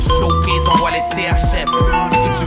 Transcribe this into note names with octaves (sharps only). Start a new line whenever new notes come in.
B4 C6
D6
B4 C6
C6
B5
F5
F5
D6
B4 C6
A5
B4 A5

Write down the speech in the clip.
showcase, envoie les CHF Si